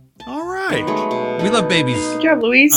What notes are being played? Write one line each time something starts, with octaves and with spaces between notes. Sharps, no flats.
A5
D#3 B3
F#3 G#3 A3
B2
D#4 A4 B4
D#4 F5